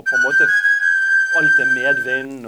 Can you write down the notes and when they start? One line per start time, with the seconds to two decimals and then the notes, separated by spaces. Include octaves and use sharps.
0.06 G6
0.14 F#6
0.30 G6
0.47 G#6
0.64 G#6
0.81 G6